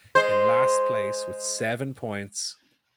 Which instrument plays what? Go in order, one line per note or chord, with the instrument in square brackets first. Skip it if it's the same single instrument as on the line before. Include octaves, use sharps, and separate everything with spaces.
[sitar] G#3 C5